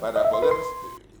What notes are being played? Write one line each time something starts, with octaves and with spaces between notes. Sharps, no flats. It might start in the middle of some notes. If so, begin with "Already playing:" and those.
D#5
E5
C6
B4
C6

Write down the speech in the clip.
Para poder eh,